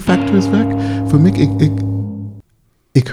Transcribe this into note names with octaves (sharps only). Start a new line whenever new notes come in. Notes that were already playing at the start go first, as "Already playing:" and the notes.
G#2 C#4 A#4 F5